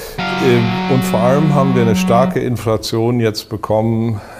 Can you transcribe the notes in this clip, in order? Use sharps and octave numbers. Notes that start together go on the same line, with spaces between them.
F#3 F5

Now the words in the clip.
Äh, und vor allem haben wir eine starke Inflation jetzt bekommen